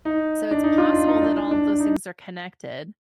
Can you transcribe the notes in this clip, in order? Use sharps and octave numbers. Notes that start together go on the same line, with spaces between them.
D#4
D4
D#4
F4
D4
D#4
D4
D4
D4
D4
D#4